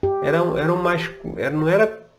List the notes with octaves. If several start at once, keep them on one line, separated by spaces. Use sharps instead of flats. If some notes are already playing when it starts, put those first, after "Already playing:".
G4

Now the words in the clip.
era, era mais, era, não era